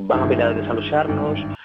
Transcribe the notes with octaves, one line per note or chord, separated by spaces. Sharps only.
G1 G2 D#3 G#3 E5
G#1 G2 D#3